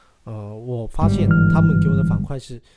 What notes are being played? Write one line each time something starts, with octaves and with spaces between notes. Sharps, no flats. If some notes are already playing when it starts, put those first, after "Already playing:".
G1 G#2 G3
E3 F6